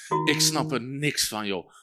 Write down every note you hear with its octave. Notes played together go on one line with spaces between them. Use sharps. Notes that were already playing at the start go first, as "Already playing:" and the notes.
D#3 E4 F#4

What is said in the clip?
Ik snap er niks van, joh.